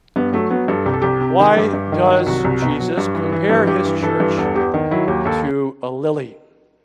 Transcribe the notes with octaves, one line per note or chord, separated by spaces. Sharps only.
G2 B3
F#3 A3
F#3 B3
G2 A4
C2 G4
A4
C2 G4
C3
D#3
G2
G2
D#3
F#3
C2 F#4
C2
B2
F#3
G2
E3
E3
G2
G2 G4
E3
E3 A4
G2
E2 A4
E2 G4
D#3
F#3 E4
D#2 G4
D#2 A4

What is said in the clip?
why does Jesus compare his church to a lily?